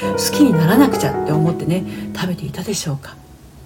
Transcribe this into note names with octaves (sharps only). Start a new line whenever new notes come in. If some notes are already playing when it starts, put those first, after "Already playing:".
Already playing: G2 D#3 B4 C5
G2 A#4
G3 B4
G2 A#4
G2 A4
G2 G#4
D#3 F#4
G#2 F#4
E3
G#2
G#2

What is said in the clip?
好きにならなくちゃって思ってね食べていたでしょうか？